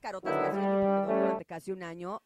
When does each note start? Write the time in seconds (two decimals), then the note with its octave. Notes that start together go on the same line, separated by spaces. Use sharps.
0.23 D3 D#3 F#3 B3 E4 F#4
0.51 G3
1.06 G3 A3 C#4